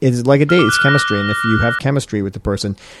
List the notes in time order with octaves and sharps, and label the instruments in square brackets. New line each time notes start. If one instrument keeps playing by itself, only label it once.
[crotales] F6
D6
F#6
F6
A#6